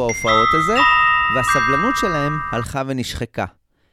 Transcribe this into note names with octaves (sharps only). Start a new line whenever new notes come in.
C7
C#6 D#6 E6 B6
B5 C#6 D#6 A#6 E7 F7
D6 G6 C7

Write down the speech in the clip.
ההופעות הזה, והסבלנות שלהם הלכה ונשחקה.